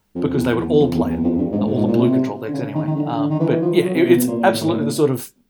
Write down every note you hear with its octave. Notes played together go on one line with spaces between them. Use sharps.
F2
E2
E2
F2
E2
E2
F2
G2
G#2
A2
G#2
A#2
C3
D3
C#3
D#3
D#3
D3
D3
D#3
E3
F3
F#3
C3
B2
B2
A#2
A2
A2
A#2